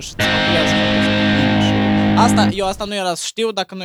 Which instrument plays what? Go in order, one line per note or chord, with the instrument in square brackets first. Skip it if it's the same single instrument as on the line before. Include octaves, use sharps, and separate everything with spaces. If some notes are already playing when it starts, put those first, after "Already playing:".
[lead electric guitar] G#2 C4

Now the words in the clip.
și îți calculează foarte bine și asta, eu asta nu era să știu dacă nu